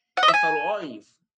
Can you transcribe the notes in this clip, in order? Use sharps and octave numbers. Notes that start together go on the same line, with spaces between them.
F#5
D#5
E5
G#5